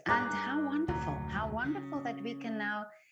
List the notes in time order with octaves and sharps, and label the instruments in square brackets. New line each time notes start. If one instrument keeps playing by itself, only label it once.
[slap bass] G2 [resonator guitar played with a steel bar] D#4 G#4 A#5 [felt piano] D6 F#6
[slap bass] F1 D2 A#2 [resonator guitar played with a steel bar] F#3
[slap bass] C#3